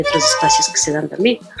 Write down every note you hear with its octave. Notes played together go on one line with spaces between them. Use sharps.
D5
B5
D#5
C5
A5